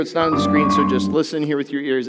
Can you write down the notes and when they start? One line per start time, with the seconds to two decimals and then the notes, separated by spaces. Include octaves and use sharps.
0.20 D#6
0.32 F#2 D3 G3 A#3 D6
0.56 C#6
0.63 D6
0.69 C#6
0.78 C6